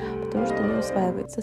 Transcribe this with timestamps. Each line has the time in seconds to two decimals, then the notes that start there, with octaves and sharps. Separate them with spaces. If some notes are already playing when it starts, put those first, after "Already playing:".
Already playing: D2 D3 G3 G5
0.36 D#2 D3 G3 C4 F5
0.50 D#5
0.63 D5
0.75 C5
0.89 A#2 G3 C4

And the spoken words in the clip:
потому что не усваивается.